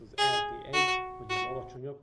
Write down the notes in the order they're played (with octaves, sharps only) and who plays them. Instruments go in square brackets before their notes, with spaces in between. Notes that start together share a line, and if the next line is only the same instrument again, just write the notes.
[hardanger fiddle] G#4
F#4
F#4